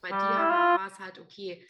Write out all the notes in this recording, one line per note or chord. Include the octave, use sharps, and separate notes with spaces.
G3
E4
F4